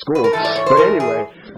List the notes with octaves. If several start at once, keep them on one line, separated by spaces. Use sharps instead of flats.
B4
A#4
G#2 E3 A3 A4
D5
C#5
C5
G#2 E3 A3 A#4
G#4